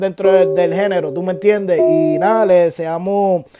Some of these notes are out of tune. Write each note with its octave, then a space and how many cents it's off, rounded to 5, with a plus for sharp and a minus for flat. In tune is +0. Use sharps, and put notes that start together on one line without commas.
G4 -5 C#5 +0
F4 +35 E5 -30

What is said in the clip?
dentro del, género, ¿tú me entiendes? Y nada, le deseamos